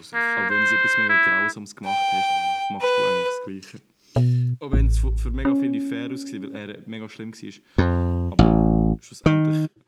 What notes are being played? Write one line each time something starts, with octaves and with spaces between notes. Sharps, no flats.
A#3
C5
E4
G5
B4
B2
A1
C#4
F2
A1
D#3